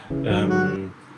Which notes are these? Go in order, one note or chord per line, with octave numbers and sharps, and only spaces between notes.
C#3 E3
D3 F#3
F#4